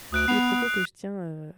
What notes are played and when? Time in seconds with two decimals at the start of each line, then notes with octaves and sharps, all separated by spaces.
0.12 D2 D#6 F#6 D7
0.28 B3 C7 F7
0.63 C7